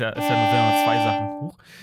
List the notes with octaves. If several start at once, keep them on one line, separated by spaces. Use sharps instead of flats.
D4 G5